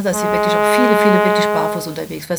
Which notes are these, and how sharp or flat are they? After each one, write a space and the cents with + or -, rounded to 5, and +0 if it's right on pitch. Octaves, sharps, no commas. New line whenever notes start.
G#3 +10